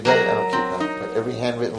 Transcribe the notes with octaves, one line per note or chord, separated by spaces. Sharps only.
F#3 A#3 G#4 A#4 F#5
C4
D#4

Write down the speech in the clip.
day. I don't keep them, but every handwritten